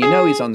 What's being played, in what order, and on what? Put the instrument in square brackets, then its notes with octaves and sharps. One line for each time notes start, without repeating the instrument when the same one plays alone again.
[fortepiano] G#4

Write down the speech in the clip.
you know, he's on